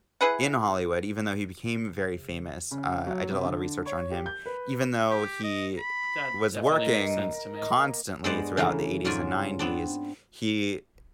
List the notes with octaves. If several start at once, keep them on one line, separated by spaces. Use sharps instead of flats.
E4 G#4 B4 F#5
C#3
F#3
C3
D3
C#5
G4
G6
B4
G4
D#5
B5
D#3
D#3
A#4
D#5
A#3
G2 G#3 B3 C5 D5 F#5
C#3 E3 A3 F5 A#5
G#2 C#3 F#3 F4 D5 G#5
B3 C4 D4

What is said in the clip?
in Hollywood, even though he became very famous. Uh, I did a lot of research on him. Even though he That was working sense to me. constantly throughout the 80s and 90s, he